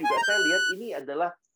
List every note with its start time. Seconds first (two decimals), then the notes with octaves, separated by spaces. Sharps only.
0.04 G#5
0.10 C6
0.17 A#5
0.23 G6
0.29 F#6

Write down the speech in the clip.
juga saya lihat ini adalah